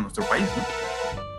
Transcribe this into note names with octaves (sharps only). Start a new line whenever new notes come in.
A#4 B4 E5 F#5 A5